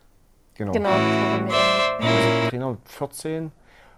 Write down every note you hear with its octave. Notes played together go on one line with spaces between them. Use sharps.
A2 E3 C#4 E4 F#4
C5 D5 E5 C6
A#2 C#4 E4 A#4